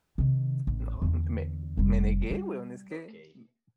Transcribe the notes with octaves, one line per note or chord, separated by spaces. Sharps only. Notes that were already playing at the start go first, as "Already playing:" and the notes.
C3 D#3
A1
E2 D3
F1 G3
G3